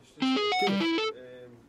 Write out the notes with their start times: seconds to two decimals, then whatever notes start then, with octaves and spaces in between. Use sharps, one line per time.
0.22 C4
0.36 G#4
0.52 F#5
0.67 G3
0.80 E4
0.98 A4